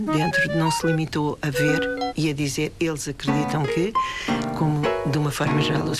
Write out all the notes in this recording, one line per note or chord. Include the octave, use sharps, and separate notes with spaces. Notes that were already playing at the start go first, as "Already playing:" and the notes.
D#4
G#5
C#5
D5
A#5
B4
B4
C#4
B4 F#5
C#3 A3 B3 C#4
G#4 A#4
C6
C3 D#3 G3 A3 A#3 D4
F#4 G#4 A#4 B4 C#5 E5
D2 B2 D#3 A#3 D#4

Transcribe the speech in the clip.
dentro, não se limitou a ver e a dizer, eles acreditam que, como de uma forma geral os